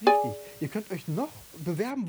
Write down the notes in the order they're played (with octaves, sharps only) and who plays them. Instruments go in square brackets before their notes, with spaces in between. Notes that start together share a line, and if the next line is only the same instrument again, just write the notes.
[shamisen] G#4 D5 G#5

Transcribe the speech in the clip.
wichtig. Ihr könnt euch noch bewerben,